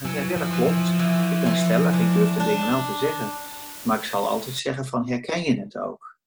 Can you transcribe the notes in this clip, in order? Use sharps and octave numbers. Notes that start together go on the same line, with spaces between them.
E3 F#3
F3
E3
F3
E3
E3
D4
D4